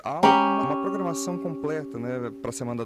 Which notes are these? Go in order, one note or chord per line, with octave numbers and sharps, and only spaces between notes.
C#4 G4 G5 A#5 B5